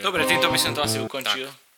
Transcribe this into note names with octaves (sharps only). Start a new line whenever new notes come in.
G2 C4 D#4 G4 C5
C3
C3
A#2
A2